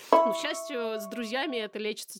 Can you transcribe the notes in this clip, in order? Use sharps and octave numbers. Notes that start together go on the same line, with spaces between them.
E4 E5 C#6